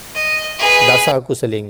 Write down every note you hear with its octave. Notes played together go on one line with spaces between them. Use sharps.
D#5
G#4 B4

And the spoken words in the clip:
දසාකුසලෙන්